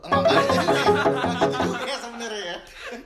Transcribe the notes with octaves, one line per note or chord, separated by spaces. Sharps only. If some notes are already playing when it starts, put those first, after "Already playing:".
F2 C#5
C#3 E5
E3 C#5
F2 C5
C#3 E3
F2 G#4
C#3 E3
F2
C#3 E3
F2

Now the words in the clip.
Enggak, enggak gitu juga ya. Enggak gitu juga ya sebenarnya ya.